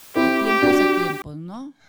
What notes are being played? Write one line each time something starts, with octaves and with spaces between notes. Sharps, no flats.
C4 E4 G4
G4
D4 F#4
G4